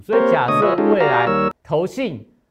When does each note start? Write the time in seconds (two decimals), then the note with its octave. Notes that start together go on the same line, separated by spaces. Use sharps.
0.13 A#3 C4 G4 A#4 C5 C#5
0.48 B2 D3 A3 C#5 D#5 D#6
0.62 F4 G#4 B4 C#5 D#5 E5
0.78 G#3 C#4 D#4 F4 G4 A4
1.00 F#4 G4 D5 F5 A#5
1.27 D#2 G3 A#4 C#5 E6